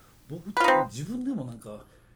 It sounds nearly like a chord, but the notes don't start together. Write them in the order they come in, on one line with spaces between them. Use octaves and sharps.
B4 F4 D#4 C4